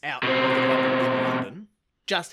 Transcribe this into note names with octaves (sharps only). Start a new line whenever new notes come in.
B2 C4